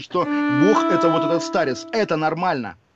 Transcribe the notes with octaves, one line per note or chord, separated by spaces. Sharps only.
D4
E4